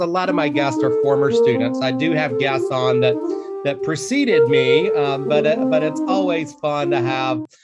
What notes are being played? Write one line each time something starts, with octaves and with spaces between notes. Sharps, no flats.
C4
D4
D#4
A4
A4
A#3
C4
A4
G4
F4
G4
A4
D#4
F4
G4
G4
A#4
A#4
A#4
A4
G4
A#3
A3
A#3
C4
D#4
D#4
C4
D4
F4
D#4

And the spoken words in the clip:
a lot of my guests are former students. I do have guests on that that preceded me. Um, but uh, but it's always fun to have